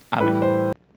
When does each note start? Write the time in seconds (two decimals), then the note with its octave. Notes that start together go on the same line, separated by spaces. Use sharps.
0.20 A2 E3 G3 B4
0.42 C5